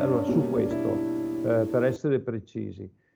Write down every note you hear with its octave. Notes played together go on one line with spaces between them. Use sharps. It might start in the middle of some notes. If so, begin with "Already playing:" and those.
Already playing: G2 C#4 D4
B1 B2 G3 A#3
D4
E4